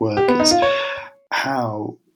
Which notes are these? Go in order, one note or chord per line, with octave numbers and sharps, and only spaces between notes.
G4
B3
D#4
F4
C#5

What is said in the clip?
workers. How